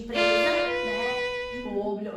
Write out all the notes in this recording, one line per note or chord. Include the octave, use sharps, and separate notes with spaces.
F4 D5
B4